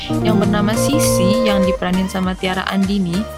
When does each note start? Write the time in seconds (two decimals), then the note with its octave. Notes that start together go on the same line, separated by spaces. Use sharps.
0.10 A#2 D#4
0.22 F4
0.26 F3
0.35 G4
0.43 A#2
0.60 A#2
0.76 A#2 C5
0.93 A#2 C5